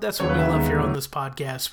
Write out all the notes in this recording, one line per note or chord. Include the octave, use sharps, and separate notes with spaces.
D#2 C#3 F#3 C#5
B4
E5
D#2 D#3 G#3 B3
A2 F#3